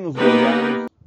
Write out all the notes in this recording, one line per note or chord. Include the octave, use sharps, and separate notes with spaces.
A#3 B3 D#4 G4 A#4 B4